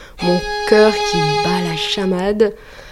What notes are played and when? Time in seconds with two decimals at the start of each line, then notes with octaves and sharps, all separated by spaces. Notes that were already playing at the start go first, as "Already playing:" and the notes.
0.18 G#4 G#5